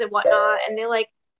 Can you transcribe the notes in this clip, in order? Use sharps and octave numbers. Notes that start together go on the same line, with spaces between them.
C5 D5 E5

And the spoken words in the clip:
and whatnot, and they like